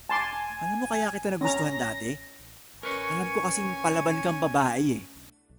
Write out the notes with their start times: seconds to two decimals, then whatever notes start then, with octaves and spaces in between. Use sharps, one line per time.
0.09 G#5 A5 C6 D6
1.41 C#4 A#5 A#6
2.83 C#4 A#4 B4 C#5 G#5 C#6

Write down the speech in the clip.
Alam mo kaya kita nagustuhan dati? Alam ko kasing palaban kang babae eh.